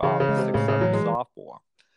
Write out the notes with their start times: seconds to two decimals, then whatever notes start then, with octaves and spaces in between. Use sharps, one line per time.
0.02 C#3 E3
0.20 C#3
0.29 G#3
0.37 C3
0.54 A2 C#3
0.68 C#3
0.80 E3 F#3
0.93 G#3